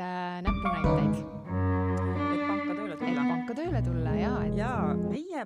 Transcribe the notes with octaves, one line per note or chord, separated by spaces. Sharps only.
G3 D6
F5 C#6 D6
D#3 C#4 D#4 B4
G#2
F#2
D4
B3
B1
D2 G#3
F1
F2 G#3